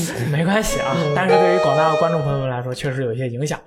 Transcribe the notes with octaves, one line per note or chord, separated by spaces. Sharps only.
C#5
A#4 D#5 G5 G#5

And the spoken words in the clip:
没关系啊。但是对于广大观众朋友们来说，确实有一些影响。